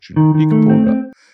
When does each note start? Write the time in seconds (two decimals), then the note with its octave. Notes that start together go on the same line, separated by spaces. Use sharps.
0.16 D#3
0.35 D#3
0.51 A3
0.69 C4
0.87 C4